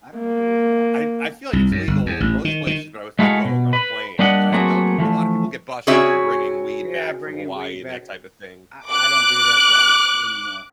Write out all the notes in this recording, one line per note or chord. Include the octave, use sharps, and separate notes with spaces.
A#3
C2
F#2
G1
E2
A1
D#3
D#3
G#3 A3 E4 F#4 G#4 F5
B2
B4
G3 A#3 D4 G4 D#5 F#5
F#3 A3 A#3 C4 F#4 G#4
E3 F3 A3
C#3 C4 F#4 G#4 C#5 E5
D6 F#6